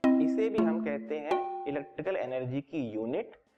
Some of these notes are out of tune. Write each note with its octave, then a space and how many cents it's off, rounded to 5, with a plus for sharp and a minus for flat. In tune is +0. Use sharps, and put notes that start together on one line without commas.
C4 +0 E4 +0 D#5 +0
A3 +0 F4 -40
F#4 -40 G5 -5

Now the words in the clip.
इसे भी हम कहते हैं इलेक्ट्रिकल एनर्जी की यूनिट